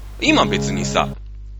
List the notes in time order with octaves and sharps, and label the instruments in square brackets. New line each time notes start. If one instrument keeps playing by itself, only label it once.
[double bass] C#3 G#3